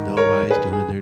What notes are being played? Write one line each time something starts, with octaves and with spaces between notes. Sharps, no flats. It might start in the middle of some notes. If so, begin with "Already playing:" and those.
Already playing: G#2 D#3
A#4 C#5
G#4 B4
G#4